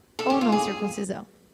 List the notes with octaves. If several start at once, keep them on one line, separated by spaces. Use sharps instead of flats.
A4
G4
F4
G#4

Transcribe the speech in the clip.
ou não circuncisão.